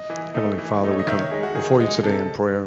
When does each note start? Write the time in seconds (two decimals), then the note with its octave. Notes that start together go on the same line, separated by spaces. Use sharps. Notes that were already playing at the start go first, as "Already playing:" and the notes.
Already playing: D#5
0.10 E3
0.34 A3 D#4
0.58 E3
0.83 A3 D#4
0.91 C#5
0.99 D#5
1.07 D#3 E5
1.19 C#5
1.31 G#3 D#4 G#4
1.43 F#4
1.55 D#3 G#4
1.80 G#3 D#4
2.03 C3 A4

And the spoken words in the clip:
Heavenly Father, we come before you today in prayer.